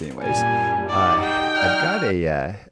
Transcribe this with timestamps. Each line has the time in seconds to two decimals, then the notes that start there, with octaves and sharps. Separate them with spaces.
0.21 F#2 A#2 G3 B3 D4 G#5
0.89 G3 D#4 F#4 D5
1.23 G#4 A4 G5
1.55 F#3 F#4 D5 F6